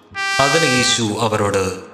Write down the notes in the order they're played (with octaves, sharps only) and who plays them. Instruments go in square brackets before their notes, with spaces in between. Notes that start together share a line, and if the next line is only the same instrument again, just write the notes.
[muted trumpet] G4